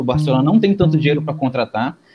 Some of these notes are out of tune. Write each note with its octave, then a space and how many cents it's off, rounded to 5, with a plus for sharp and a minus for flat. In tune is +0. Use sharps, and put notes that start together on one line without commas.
D#3 -45
D#3 +0